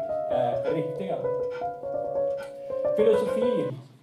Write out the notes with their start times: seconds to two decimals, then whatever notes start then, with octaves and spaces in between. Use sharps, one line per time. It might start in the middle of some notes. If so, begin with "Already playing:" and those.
Already playing: E5 F5
0.09 D#5
0.31 D5
0.52 C#5
0.67 B4
0.96 B4
1.11 C5
1.24 B4
1.40 B4
1.61 F5
1.83 C#5
1.94 D5
2.04 C#5
2.15 C#5
2.70 C5
2.85 D5
2.99 C#5
3.13 B4
3.27 C5
3.42 B4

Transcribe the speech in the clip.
eh, riktiga. Filosofi